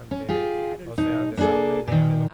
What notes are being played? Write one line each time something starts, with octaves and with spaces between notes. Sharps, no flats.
C#4
F4 G4 G#4
B2 D#4
A#3 D4 F4 G#4 A4
A#2 D#3